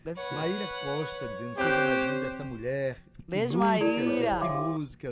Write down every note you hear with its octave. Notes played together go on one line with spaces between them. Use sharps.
B4 C#5 F#5
C4 G4 C5 F#6
G4
E4 G4 A#4 D5
G#4 C5 C#5
E5 F5 G5 C6 D6
G4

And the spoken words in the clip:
Deve ser. Maíra Costa dizendo, coisa mais linda essa mulher. Beijo, música, Maíra. gente, que música.